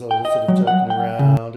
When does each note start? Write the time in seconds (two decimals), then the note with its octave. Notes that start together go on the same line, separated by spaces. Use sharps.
0.11 G5
0.25 D#5
0.48 F#3
0.67 F#5
0.90 G5
1.19 C#3